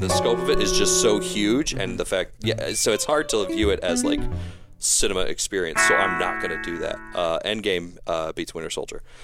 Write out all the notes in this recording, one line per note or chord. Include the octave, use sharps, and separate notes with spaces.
F3 F#4 C#5 D5 G#5
A2
D7
C5
D5
C#5
E4
D2
B3
D4
B2
F2
A3 E4 F#4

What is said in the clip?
the scope of it is just so huge, and the fact, yeah, so it's hard to view it as like cinema experience. So I'm not going to do that. Uh, Endgame uh, beats Winter Soldier.